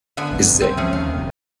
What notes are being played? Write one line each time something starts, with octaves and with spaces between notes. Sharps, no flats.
D3 B3 G#5
A#1 G2 C4
C#2 C4 G#5
F3 G#3 A3 C#4 G#4
D#2 F5
F#1 C3